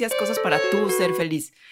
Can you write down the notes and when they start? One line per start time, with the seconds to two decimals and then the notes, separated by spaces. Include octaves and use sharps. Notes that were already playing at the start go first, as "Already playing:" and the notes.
0.11 C5 D5
0.37 A4
0.50 C#5
0.64 F#4
0.89 F#4 B4